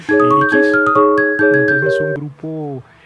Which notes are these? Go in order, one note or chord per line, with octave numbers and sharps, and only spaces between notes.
D#4 G#4 C#5 G#6
D#6
C#6
G6
D#4 G#4 C#5 G#6
F6
D#6
D#4 G#4 C#5 C#6
G#6
D#4 G#4 C#5 G6
G#6
G6
G4 A#4 C#5